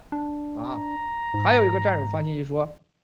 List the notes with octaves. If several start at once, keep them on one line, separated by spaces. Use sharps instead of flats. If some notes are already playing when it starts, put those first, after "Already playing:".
D4
A#5
G#2